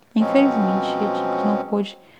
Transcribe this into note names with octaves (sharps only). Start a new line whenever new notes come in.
B2 F3 F#3 G#3 C4 C#4